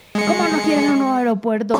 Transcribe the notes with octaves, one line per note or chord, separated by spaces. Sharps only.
G#3 C#7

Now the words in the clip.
¿Cómo no quieren un nuevo aeropuerto?